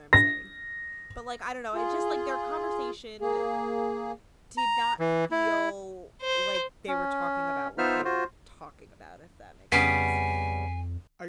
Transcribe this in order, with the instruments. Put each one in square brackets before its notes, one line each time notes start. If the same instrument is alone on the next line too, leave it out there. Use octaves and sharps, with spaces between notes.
[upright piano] A#6
[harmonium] F4 G#4
A#3 G#4
[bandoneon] A#5
E3
E4
[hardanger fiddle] C5
[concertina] C#4
B3 D#4 F4 C5 E5 F6
F4 F#4 C5
[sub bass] F2 [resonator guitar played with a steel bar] C#3 G3 B3 [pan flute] G#5 [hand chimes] B6 C7 D7